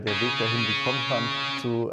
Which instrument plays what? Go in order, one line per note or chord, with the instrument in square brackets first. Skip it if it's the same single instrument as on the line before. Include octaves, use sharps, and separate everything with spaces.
[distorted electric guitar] C#4 G#4